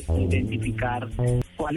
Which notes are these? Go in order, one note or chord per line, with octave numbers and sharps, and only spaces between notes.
E2
G2
F2
G2
A2
B2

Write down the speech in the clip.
de identificar cuál